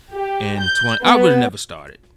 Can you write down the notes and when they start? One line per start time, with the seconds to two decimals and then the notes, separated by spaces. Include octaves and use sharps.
0.14 G4
0.59 G6
1.02 B3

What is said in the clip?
in 20. I would have never started.